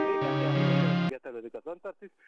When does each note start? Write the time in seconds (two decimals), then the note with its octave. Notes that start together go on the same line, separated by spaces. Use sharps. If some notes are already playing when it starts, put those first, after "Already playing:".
Already playing: D#4 G4
0.21 C#3
0.55 F3